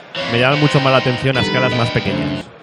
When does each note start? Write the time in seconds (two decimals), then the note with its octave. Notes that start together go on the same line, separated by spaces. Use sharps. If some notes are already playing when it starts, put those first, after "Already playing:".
0.16 F2 E3 C#5 F5
0.52 B3 D#4 C5 G5
1.35 D3 D#3 G3 B3 B4
1.72 D2 D4 D#5 G5
2.05 F#2 C#3 F#3 A3 D4 C5